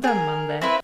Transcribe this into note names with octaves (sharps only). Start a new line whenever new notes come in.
G#4 A#4
C4 E4 B4 E5